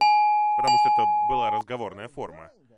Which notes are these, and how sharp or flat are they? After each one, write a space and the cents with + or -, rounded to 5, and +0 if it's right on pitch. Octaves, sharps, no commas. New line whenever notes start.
G#5 +20
G#5 +20